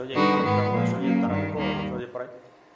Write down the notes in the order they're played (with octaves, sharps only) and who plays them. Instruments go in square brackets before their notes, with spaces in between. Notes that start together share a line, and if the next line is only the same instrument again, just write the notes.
[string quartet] D3 G3 B3 D#4 F#4
G#2 D#3 G#3 B3
A#2 F3 G#3
C#3 F#3 A#3
G2 D#3 G3
D#2 D#3 G3 A#3